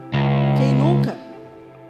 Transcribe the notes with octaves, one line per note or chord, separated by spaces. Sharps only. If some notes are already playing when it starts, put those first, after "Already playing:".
C#2